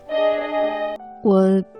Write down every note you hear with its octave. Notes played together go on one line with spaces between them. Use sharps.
D4 G#4 D#5
D#5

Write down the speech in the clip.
我